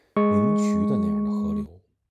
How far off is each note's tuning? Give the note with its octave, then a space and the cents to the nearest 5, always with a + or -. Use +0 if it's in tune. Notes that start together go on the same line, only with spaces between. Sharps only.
G#3 +0 C#6 +0